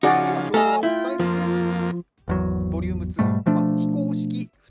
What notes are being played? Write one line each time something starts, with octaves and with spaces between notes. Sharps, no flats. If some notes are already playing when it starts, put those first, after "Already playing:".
C#3 F3 D#4 F#4 G#4 D5 F#5
A3 A4 D#5 F5 G#5 A#5 E6
E4 F4 G5
F2 F3 A#3
G#1 E2 F#3
G#2 B2 G3 A3
B2 F3 A3 D4